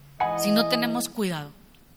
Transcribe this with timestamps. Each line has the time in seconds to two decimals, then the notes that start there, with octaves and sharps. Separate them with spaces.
0.20 E3 G#3 D#5 F#5 G#5 B5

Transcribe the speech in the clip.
si no tenemos cuidado.